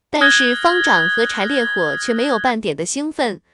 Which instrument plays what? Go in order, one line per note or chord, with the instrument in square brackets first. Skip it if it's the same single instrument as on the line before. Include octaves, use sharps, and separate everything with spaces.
[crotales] D#6 F6 F#6 G#6 A#6 G7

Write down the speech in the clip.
但是方丈和柴烈火却没有半点的兴奋。